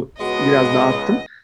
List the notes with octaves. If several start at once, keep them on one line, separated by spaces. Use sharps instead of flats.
C#2 G#3 B3 F#4 D#5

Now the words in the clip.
biraz dağıttım